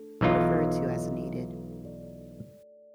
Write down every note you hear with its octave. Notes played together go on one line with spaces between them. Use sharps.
B1 E3 D#4 F4